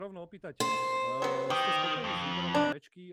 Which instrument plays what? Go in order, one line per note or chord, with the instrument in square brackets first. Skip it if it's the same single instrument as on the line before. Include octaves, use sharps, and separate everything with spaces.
[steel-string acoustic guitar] C5
[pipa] F#3 B3
[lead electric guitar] D#3 [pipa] G4
[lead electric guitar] F2
[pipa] D4